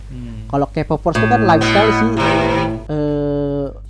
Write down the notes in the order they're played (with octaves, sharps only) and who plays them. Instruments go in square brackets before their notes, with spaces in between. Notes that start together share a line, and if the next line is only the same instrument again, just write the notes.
[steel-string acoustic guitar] A2
[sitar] B2 B3
D#2 C3